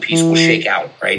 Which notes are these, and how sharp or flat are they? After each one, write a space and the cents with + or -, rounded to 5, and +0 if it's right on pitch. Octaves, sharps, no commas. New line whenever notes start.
E3 +0